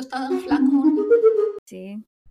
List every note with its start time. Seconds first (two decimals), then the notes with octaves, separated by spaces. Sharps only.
0.30 F#4
0.49 D4
0.59 C4
0.70 C#4
0.83 D#4
0.96 G#4
1.09 A#4
1.22 A4
1.35 G#4